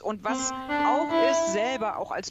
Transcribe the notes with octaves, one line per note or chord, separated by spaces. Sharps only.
C4
D4
E4